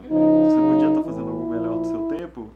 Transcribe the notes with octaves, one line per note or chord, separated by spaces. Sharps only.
C#3 F3 D#4
C#3 F#3
A2 E3 E4
A#2 F3